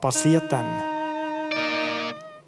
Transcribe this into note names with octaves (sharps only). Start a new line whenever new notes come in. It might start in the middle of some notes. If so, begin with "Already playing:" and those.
D#4
A#5
A#3 D5 D#5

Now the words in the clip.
passiert dann?